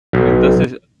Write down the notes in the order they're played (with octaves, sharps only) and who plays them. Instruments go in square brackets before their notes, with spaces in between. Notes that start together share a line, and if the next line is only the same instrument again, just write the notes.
[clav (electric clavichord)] B1